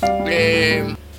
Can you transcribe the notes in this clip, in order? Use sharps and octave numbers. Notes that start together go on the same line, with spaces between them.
G3 D5 F5
G3
A2
A2
G3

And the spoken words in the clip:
eh,